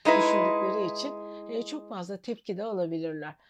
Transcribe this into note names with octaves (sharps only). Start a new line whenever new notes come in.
G#3 D#4 E4 B4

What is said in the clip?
düşündükleri için e, çok fazla tepki de alabilirler.